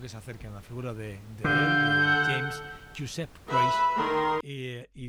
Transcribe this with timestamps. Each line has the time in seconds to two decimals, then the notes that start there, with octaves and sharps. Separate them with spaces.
1.44 D3 G4 F5 G6
1.96 A4 F#5
3.48 B4 E5 B5
3.96 D#3 A#4 C6